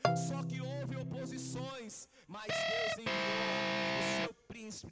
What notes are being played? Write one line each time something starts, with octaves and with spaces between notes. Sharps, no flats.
C3 E3 F5
D#5 E5
E4 C5